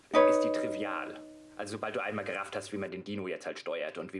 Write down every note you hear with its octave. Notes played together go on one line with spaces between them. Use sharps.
D#4 B4 C#5